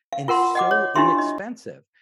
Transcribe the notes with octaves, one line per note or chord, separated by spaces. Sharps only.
F5
F4 A#4 F#5 C6
D#5 F#5 D6
C#5
D4 E4 F4 G4 E5 C6
D#5